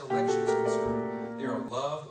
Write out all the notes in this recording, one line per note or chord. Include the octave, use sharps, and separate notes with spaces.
A#2 G4
A#2 F#4 A4
A3 G4 A#4
A3 A#4 D5
A#2
A#2
A#3
C3